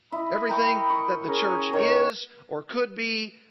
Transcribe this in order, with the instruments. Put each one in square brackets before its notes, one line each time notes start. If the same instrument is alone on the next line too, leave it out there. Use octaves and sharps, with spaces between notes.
[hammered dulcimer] E4 [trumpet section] D#5 B5
[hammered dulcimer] A#4 G5 C#6
C#6
[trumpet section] C#4 G#4 A#4
[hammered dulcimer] D#3 [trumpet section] C#5